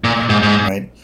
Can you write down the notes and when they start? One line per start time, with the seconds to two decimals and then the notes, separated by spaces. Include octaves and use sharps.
0.04 A#2
0.29 G#2
0.43 G#2